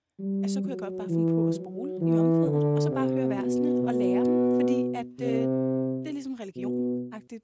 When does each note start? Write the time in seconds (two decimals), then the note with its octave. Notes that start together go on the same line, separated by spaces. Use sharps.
0.19 G3
0.64 F#3
1.09 E3
1.55 F#3
2.00 E3
2.46 D3
2.91 C3
3.38 B2
3.82 B2
5.19 C3
6.56 B2